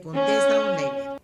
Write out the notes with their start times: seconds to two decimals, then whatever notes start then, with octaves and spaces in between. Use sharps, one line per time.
0.14 C#4